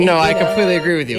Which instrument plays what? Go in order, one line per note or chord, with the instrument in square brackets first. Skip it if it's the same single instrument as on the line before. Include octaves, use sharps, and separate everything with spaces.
[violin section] A#4 D5 F6 [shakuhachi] E5